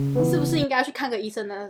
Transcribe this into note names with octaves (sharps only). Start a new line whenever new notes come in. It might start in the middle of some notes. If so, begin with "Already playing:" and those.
Already playing: C#3
E3 B3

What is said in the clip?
是不是应该去看个医生呢？